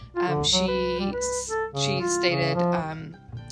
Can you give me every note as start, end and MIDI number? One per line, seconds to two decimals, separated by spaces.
0.16 0.26 65
0.28 0.44 50
0.52 0.65 54
0.68 0.99 71
1.00 1.09 55
1.13 1.39 71
1.49 1.64 69
1.73 1.96 49
2.00 2.29 65
2.30 2.51 49
2.55 2.77 53